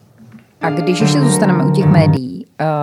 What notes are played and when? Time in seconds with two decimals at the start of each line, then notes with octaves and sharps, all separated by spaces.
0.61 D4 G#4 F5
1.00 D2 D3 F#3 C#5 G6
1.21 A3 A#4
1.80 G2 A#2 D#3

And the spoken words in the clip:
A když ještě zůstaneme u těch médií, eh,